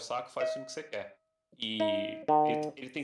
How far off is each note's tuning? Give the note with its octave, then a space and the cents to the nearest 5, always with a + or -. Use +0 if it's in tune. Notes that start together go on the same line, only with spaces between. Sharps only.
D#5 +45
D#4 +40
D#3 -45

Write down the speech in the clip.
saco, faz o filme que você quer. E ele, ele tem